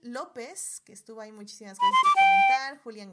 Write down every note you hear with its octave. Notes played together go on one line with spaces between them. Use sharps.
B5
C6
D6
G5